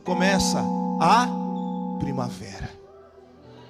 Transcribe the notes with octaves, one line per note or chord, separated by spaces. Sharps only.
F#3 A3 B3 B4 G#5 A5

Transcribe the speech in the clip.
começa a primavera.